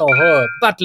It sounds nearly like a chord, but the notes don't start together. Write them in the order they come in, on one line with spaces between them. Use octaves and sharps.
D7 F6 D#7 G6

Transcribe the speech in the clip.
on va battre